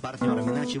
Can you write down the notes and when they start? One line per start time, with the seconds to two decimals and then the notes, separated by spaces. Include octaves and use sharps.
0.21 B3
0.28 A3
0.47 B3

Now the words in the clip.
партнером, иначе